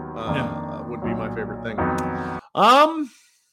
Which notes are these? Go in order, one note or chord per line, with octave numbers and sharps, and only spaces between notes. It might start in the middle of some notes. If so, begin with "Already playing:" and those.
Already playing: D#2 D#3 F#3 B3
F2 D#3 A#3 D4
B1 A#2 F#3
F2 D#3 F#3 B3 D#4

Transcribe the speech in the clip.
uh, yeah. would be my favorite thing. Um,